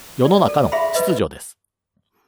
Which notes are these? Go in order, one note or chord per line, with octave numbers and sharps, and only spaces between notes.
D5
A4
G#4 E5 F5 B5 C6
B4 D#5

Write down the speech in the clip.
世の中の秩序です。